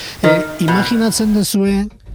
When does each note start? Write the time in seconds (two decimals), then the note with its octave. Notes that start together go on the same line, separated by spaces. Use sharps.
0.24 D#3
0.68 B2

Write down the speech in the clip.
E, imaginatzen dezue,